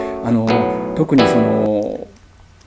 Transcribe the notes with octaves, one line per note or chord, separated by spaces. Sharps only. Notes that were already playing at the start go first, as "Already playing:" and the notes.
Already playing: F#2 F#3 A3
B1 A2 F#3 B3
F#2 E3 G3 B3 E4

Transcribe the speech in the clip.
うん、あの特にその